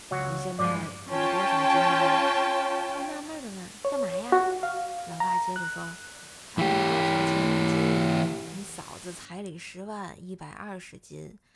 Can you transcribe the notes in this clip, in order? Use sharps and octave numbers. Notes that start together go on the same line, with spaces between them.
C#2 F#3 F#4
G2 F3 G#3 D5
C#4 F4 G5 A5
C#5
F#4
F5
A#5
F#6
E3 G4